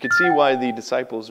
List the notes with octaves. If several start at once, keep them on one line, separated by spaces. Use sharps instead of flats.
A6
F6
A6
F#5
G5